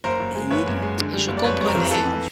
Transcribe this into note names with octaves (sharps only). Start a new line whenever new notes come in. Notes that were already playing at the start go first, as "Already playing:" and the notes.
F#1 A#4 C5
F#1
G#3
F#1 B4 C#5
F#2
G#3
D3
G3
F#1
D5
F2 B4 C#5
G3 C#5
A#4 C5
F2
E3 A4 B4